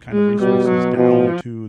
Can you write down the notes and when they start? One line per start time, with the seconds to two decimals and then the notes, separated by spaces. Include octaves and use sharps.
0.12 G#3
0.40 B2 G3
0.68 F#3
0.96 B2 F3